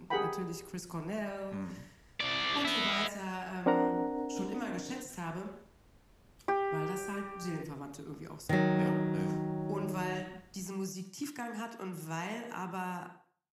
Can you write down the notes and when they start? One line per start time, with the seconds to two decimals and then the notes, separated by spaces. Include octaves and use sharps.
0.10 G4 G#4 A#4 F#5 G5 B5
2.21 C2 D5
2.65 B3 E4
3.66 C4 D4 A#4 F#5 A#5
6.48 G4
8.49 D#3 F#3